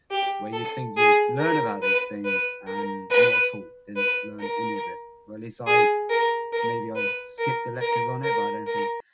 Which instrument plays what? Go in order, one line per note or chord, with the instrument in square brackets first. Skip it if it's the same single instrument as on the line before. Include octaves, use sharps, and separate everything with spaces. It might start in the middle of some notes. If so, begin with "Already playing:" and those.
[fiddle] G4
A4
G#4
A#4
B4
B4
A#4
B4
B4
A#4
G#4
A#4
A#4
B4
A#4
A#4
A#4
A#4